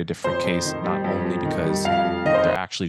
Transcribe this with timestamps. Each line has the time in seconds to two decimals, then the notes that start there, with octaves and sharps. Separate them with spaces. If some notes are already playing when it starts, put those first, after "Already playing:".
0.24 F2 C5
0.44 F2
0.65 D#3
0.84 G3
1.04 F2
1.25 F2
1.45 D#3
1.65 G3
1.85 F2 F5
2.05 F2
2.25 D#3 D#5
2.34 C5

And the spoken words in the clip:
a different case, not only because they're actually